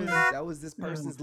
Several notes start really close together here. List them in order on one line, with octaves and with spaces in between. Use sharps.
F5 B4 F#4